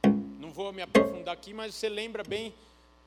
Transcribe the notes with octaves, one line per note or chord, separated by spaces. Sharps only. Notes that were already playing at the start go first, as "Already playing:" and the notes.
C#2
A3 C#4 C5 D#5